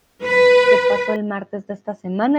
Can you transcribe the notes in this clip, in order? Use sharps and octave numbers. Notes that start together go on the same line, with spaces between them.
B4